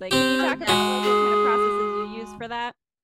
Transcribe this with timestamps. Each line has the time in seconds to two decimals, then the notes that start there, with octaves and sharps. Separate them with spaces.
0.11 C4 G4
0.68 G#3 F#4
1.03 G#4